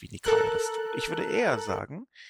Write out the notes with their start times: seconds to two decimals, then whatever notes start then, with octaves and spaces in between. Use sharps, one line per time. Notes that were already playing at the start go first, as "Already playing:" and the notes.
0.25 A4 A#4 F#6